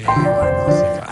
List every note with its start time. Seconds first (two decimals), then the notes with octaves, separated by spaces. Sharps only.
0.08 G5 C6
0.16 D3 F3
0.25 D5
0.42 F2 C5
0.67 D3 D5
0.71 F3